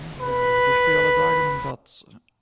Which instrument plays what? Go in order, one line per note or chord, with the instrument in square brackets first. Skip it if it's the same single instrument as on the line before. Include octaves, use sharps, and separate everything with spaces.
[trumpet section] B4